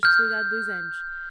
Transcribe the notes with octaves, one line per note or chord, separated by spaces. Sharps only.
F6 G6